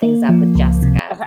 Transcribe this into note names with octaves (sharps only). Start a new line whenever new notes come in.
A#3
F3
C#2
C3